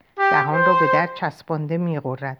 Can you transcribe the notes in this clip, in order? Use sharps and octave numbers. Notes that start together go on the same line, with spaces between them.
G4
C5